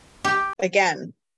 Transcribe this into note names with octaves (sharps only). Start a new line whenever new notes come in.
G4